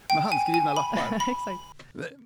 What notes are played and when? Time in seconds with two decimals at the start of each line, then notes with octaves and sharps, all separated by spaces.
0.10 G5
0.32 G#5
0.54 G#5
0.76 B5
1.20 B5